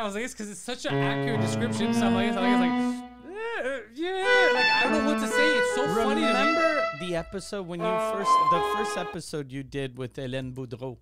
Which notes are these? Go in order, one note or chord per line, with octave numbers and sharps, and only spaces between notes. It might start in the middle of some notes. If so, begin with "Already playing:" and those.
C#3
A2
A#3
B3
B4
A5
A3
B4
G#4
E5
A3
C6
G#4